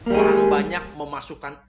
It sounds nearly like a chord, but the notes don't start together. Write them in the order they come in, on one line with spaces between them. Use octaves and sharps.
A#3 G3 G#4 G#3